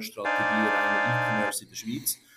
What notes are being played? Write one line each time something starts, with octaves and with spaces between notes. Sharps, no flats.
D4 D#4 C5 D5 F5 G#5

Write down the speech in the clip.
Strategie reine E-Commerce in der Schweiz